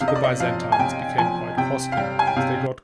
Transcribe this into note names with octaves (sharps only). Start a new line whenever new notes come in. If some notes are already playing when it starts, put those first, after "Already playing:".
C3 F5
D#5
D5
D#5
F3 F5
G#5
C3 G5
F3 G#5
C3 G5
F5
G3 G5
G#5
G5
C3 F5